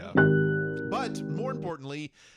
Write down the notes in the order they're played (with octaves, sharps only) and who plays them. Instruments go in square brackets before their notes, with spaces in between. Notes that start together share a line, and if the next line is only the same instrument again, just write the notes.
[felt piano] G#1 G4 F#6